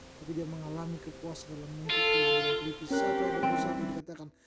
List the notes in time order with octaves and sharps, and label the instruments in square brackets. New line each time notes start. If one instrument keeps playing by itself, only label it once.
[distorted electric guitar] F4 [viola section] A4
[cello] C4 G4 [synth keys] C#4 A#4 F#6
[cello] E3 G3 [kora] C4